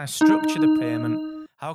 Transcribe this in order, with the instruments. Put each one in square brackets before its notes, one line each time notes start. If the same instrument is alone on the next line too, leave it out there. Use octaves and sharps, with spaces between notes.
[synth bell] D#4